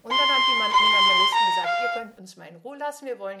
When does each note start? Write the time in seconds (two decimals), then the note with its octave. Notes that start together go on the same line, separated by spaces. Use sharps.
0.12 C6
0.73 C6
1.34 A#5
1.66 F5